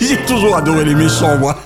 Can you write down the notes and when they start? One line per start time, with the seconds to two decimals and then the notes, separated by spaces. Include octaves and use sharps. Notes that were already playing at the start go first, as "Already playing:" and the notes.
Already playing: F3 A3 A6
0.11 C3 A6
0.25 A#5
0.32 F2
0.38 A5
0.53 G3 F6
0.73 A#3 G6
0.94 A#2 F6
1.05 G6
1.15 A#1 F6